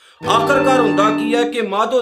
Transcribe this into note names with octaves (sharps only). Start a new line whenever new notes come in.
G2 D#3 B3 G4 A5